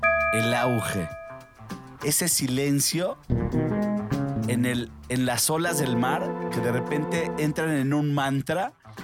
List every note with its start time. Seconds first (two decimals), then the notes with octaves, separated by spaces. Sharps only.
0.03 E5 D#6 G#6 D7
3.30 D#1 B1 A#2
3.53 B2 D#3
3.71 G#3
4.11 C#3
4.36 A2
5.68 F3 B3 A4